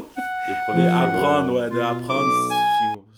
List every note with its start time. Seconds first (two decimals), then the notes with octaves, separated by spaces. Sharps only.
0.17 F#5
0.74 F3
1.08 F#2
1.71 B2 F4
2.09 B1 D6
2.50 G#5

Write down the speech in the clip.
Les premiers de struggles? apprendre, ouais, de apprendre...